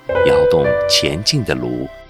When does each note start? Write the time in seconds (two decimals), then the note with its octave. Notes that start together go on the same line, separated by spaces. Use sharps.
0.09 C5
0.15 B4
0.64 D5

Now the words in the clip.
摇动前进的橹，